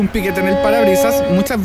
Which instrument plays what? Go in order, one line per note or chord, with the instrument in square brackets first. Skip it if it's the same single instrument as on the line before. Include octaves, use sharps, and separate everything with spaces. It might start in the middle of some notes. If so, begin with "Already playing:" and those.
[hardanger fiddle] C#4